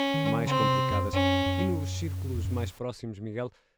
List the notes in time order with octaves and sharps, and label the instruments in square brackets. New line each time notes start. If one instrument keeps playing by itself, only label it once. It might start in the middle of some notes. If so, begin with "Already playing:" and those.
Already playing: [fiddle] C#4
[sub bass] D#3
[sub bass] C#3 [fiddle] C4
[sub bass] C#3
C3
F#2
[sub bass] F#2 [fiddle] C#4
[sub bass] F#2
F2
F#2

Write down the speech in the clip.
mais complicadas. E nos círculos mais próximos, Miguel,